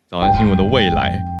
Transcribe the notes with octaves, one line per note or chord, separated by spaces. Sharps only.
G2 G5
G#2
G2
F2
G#2
F2